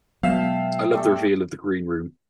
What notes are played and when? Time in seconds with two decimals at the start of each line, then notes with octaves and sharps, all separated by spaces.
0.23 B2 F#3 G#3 E5 F5 G5 A5 E6
0.94 G3 A3 A4